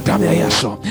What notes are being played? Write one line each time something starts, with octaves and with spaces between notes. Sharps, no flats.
G#2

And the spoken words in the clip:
damu ya yesu.